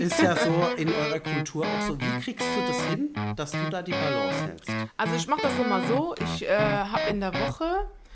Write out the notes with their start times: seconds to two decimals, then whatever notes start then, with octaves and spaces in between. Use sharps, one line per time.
0.12 G#2 E4 E5
0.36 D#4 D#5
0.49 D#3
0.62 B3 B4
0.88 E2 A3 A4
1.26 D#3
1.64 E2 G#3 G#4
2.02 B2
2.40 E2 B3 B4
2.79 D#3
3.16 G#2
3.54 D#3
3.92 G#2 C#4 C#5
4.30 D#3
4.68 A2
5.06 E3
5.38 A4
5.44 F#2 B3 B4
5.83 C#3 E3
6.20 E2
6.59 C#3 E3
6.96 E2 D#4 D#5
7.34 B2 C#4 C#5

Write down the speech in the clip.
Ist ja so in eurer Kultur auch so. Wie kriegst du das hin, dass du da die Balance hältst? Also ich mache das immer so. Ich äh, habe in der Woche